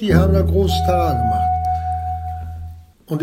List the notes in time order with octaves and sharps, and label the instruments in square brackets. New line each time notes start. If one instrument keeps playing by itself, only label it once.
[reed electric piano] E2
[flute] F#5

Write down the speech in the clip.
die haben da großes Tara gemacht. Und